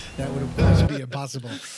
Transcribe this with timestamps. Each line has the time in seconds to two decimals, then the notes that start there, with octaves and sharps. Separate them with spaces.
0.16 E2
0.57 G1 C#2 C#3 E3 F3